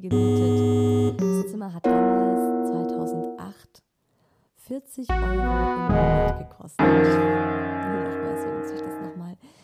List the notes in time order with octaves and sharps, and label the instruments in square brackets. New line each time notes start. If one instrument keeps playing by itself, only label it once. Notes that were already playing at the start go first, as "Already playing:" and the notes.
[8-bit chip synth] G#2 B3 G#4
F#3 G4
[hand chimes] B3 E4 F4 A#4 C#5 F#5
[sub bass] A1 [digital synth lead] F#4
[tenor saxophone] B3
[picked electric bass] D1 [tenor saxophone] B2 [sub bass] D#3 [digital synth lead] G#3
[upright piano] F#2 D#3 F3